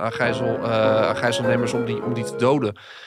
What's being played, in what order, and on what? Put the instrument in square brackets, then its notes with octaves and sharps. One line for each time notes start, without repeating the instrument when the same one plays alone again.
[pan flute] A#4
[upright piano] E2 C3 E3 G#3 C4 [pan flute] B4
[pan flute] C5
C#5
C#5
[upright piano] C#2 C3 F3 G#3 C#4 [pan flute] B4
[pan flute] B4
C#5
C#5
[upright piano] C2 B2 G#3 C4 [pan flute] C5
[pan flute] B4
A#4
G#4
[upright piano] C#3 F3 G#3 [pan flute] A4
[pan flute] B4
A#4
A4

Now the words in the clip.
aan, gijzel, aan gijzelnemers om die, om die te doden.